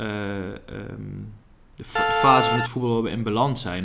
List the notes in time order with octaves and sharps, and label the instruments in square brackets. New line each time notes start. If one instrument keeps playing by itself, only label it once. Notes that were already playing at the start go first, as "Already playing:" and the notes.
[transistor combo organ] A4 F5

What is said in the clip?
Uh, um, de, fase van het voetbal waar we in balans zijn.